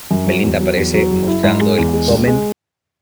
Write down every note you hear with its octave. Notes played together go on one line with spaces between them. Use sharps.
F#2
F#3
E2
F#3
E2
F#3
F#1
E4
G#2
G#3
E2
G#3
C#2
G#3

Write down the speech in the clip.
Belinda aparece mostrando el abdomen